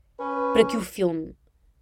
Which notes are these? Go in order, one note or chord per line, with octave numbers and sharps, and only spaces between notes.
C#4 B4